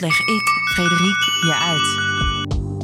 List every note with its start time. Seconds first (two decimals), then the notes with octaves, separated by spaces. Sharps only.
0.10 D6 C#7
0.29 D6
0.47 D6
0.67 F#6
0.86 F#6
1.04 D6
1.22 F#6 F#7
1.43 F#6
1.61 D6
1.80 D6
1.98 F#6
2.18 F#6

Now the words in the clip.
leg ik, Frederik, je uit.